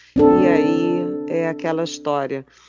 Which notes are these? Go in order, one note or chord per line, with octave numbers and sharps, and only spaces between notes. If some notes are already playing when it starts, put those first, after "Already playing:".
C4 D4 A4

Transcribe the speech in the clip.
E aí é aquela história.